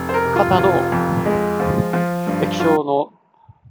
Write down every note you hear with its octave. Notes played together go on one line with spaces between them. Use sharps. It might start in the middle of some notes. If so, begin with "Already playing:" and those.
Already playing: F1
C5
A#4
C3
F4
F1 F4
F2
G#3
F3
F3
G2
F4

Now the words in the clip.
型の液晶の